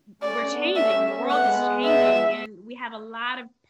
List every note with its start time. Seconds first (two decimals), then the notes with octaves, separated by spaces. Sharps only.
0.21 A3 C#4 D5
0.49 B3 D4
0.76 A3 C#4 E5
1.04 C#4
1.16 B3
1.28 A3 F#5
1.41 G#3 B3
1.85 E5